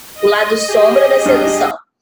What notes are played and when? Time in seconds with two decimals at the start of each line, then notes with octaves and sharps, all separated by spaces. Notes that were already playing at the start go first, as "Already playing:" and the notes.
0.14 D#5
0.68 G4 G#4
1.26 G2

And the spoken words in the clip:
O lado sombra da sedução.